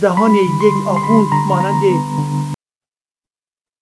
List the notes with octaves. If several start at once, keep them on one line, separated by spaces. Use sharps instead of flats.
G3 B5
D3
C6
G3
C6
D3 B5
D3 A#5
B3 A#5
B3
D3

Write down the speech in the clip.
دهان یک آخوند مانند